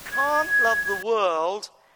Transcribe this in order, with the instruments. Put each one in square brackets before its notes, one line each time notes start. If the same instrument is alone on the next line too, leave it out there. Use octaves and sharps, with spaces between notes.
[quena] G#6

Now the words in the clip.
can't love the world